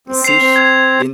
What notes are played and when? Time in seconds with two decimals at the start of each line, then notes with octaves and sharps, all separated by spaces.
0.08 C4
0.24 C4 C7 F7
0.40 C4
0.56 G#6